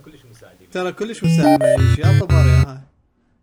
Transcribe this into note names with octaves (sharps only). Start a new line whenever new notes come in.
E3
D4 D#5 G5
D5 D#5
F2 A#2
G#2 C#3
E2 C3